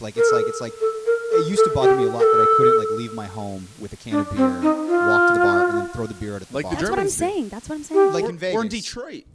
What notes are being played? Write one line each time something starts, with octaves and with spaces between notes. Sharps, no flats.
A#4
A4
A4
A#4
A4
A4
G4
A#4
A4
D4
C4
D#4
F4
G4